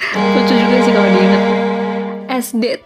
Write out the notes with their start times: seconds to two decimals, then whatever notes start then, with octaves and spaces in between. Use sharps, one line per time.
0.12 G3 G#3 A#3